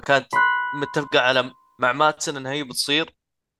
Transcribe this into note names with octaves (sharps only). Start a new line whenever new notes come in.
B5 C6 F#6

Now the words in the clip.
كانت متفقة على مع ماتسن انها هي بتصير